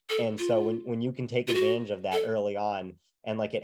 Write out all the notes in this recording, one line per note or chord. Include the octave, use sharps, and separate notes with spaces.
A4
F4
F4
F#4
A4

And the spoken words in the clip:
And so when, when you can take advantage of that early on and like it